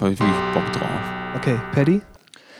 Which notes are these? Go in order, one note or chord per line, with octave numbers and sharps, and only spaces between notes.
B1 G4 C6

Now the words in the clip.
Da habe ich wirklich Bock drauf. Okay. Paddy?